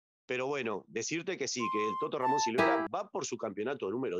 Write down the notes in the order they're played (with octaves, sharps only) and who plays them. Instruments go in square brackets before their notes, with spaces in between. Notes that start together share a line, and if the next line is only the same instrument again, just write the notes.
[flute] C6
A5
[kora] E4 G4 G#4 [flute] A#4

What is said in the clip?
Pero bueno, decirte que sí, que el Toto Ramón Silvera va por su campeonato número